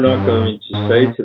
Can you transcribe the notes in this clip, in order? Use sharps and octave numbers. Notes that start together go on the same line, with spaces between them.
G2
G#2
A#2